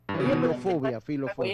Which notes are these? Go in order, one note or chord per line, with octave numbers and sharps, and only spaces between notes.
G2
E3
C#3
B2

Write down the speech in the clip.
Oye, pero filofobia, que- filofobia.